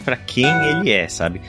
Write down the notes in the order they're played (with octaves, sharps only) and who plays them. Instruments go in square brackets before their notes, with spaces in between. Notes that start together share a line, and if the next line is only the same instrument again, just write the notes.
[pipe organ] A2 F#3 A3 E4 G4 [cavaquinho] F#5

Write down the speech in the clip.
pra quem ele é, sabe?